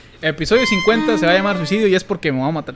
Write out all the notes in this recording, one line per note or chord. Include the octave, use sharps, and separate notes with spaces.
C6
D#4
D4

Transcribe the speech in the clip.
Episodio 50 se va a llamar suicidio y es porque me voy a matar.